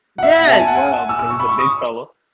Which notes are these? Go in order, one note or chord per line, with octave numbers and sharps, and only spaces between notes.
F#5
E5
A5
G#5
F#5
G#5
E6
E6
C#6
B5
C#6
D#6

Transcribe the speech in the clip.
Yes. Really well, because he's a big fella.